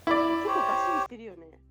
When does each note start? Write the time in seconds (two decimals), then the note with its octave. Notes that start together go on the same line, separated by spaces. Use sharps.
0.07 E4 D5
0.47 G4 C5 C#5